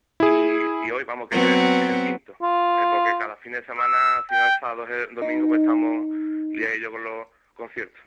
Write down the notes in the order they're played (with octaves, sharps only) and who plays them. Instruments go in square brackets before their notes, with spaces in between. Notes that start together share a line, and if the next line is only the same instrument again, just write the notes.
[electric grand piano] E4 G#4
[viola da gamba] F#3 B3 C4
[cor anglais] F4
[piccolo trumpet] E6
G5
[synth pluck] D#4